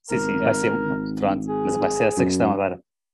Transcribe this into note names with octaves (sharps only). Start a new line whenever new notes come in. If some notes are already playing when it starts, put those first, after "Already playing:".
G#1 A#4
G#4
F#2